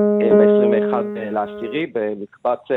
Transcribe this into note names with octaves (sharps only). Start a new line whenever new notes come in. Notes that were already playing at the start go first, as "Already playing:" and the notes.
Already playing: G#3
G#3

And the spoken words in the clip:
ב-21 לעשירי, במקבץ